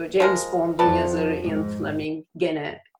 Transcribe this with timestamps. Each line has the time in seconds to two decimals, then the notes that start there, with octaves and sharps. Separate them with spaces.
0.20 F3 G#3 A#4
0.79 F2 F3 B4 D5 A5
1.43 G#2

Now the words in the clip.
James Bond'un yazarı Ian Fleming gene